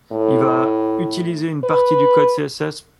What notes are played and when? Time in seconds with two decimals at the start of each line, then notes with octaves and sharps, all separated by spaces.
0.12 A2
1.64 B4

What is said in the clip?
il va utiliser une partie du code CSS